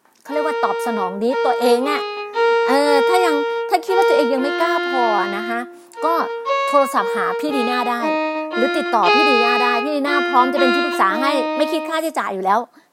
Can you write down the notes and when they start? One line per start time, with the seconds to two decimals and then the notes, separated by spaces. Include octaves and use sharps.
0.29 A#4
1.31 A#4
1.83 G#4
2.34 A#4
2.85 A#4
3.89 A#4
4.40 F4
5.95 A#4
6.46 C#5
6.97 A#4
7.50 G#4
8.01 D#4
8.52 F4
9.04 G#4
10.06 F4
10.57 F4
11.09 D#4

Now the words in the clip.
เขาเรียกว่าตอบสนองนี้ตัวเองอะ่ะเออถ้ายังถ้าคิดว่าตัวเองยังไม่กล้าพอนะคะก็โทรศัพท์หาพี่ดีน่าได้หรือติดต่อพี่ดีน่าได้ พี่ดีน่าพร้อมจะเป็นที่ปรึกษาให้ไม่คิดค่าใช้จ่ายอยู่แล้ว